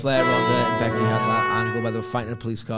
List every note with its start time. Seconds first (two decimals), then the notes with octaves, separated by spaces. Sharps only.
0.15 A2 F#3 A3 E4
0.52 A2 F#3 B3
0.89 B2 A3 F#4